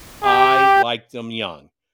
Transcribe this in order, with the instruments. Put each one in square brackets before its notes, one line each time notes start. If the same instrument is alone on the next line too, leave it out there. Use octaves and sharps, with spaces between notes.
[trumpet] G4